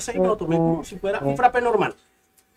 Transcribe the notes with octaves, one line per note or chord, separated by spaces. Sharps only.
F#3
E3
C#3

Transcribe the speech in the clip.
sed y me lo tomé como si fuera un frappé normal.